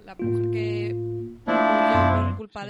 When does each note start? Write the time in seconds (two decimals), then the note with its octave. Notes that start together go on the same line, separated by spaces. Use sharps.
0.19 A2 A#3 F4
1.47 F3 A3 A#3 D4 E4
1.94 F#2 B3 C6